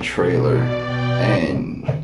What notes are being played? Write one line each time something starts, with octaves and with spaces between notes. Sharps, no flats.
B2
D5
G5